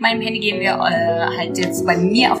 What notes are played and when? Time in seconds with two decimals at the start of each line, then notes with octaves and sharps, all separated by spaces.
0.10 E2 B2 F#3 A4
0.51 E2 B2 F#3 C#5
0.66 E5
0.80 F#5
0.93 A2 F#3 E5
1.08 B4
1.21 F#4
1.35 A2 F#3 F#4
1.49 C#4
1.63 E4
1.76 F#2 F#3 F#4
1.91 A4
2.04 A4
2.18 F#3 E4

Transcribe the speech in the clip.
meinem Handy gehen wir äh, halt jetzt bei mir auf